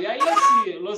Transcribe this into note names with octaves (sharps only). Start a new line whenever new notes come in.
C#6
E5
G#5
D#6
C#6